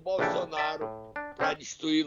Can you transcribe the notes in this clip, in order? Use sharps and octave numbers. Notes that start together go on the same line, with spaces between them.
A#1 C#3 E3 D4 G4 A4
D5 E5 A5
A2
D4
D3 C4 C#4